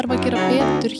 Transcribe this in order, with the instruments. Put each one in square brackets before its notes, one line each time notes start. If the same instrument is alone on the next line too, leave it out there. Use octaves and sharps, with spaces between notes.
[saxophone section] F#2 [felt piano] E4
[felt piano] D#4
[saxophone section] C#3 F#3 [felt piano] D#4
[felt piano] C#4
[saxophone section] D2 [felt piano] C4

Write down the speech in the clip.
er að gera betur